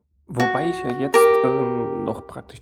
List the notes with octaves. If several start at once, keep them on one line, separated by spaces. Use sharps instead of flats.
F#4
G4 A#4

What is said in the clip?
Wobei ich ja jetzt ähm, noch praktisch